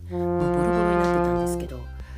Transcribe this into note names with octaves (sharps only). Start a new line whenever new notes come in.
F3